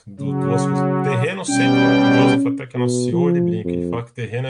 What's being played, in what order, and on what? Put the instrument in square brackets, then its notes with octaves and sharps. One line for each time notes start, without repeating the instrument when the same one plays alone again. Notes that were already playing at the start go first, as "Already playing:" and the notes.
[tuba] C#3 [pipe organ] F#3
[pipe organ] B2 G3 G5 [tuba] C#4
[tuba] B2
F3
F2